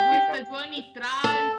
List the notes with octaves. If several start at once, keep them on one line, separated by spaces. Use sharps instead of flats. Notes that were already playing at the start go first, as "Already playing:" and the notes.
Already playing: G4
A4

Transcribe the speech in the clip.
due stagioni tra il